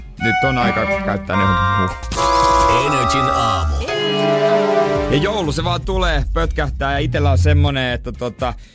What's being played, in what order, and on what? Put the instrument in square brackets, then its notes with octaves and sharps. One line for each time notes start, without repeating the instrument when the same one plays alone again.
[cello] F#5
G3
[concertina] C5 F5 A#5 D6
E4 F4 G#4 B4 C#5 D6
C#4 G4 E5 D#6
[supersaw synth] D3 G3 [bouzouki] G#4 [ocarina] E5
[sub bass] B2
G1
G1
B1
B2
F2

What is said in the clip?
nyt on aika käyttää johonkin muuhun. Energin aamu. Energin aamu. Ja joulu se vaan tulee, pötkähtää ja itellä on semmonen, että tota,